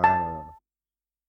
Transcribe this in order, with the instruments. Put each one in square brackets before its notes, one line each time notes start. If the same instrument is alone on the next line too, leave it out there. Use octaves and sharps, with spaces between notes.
[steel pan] A5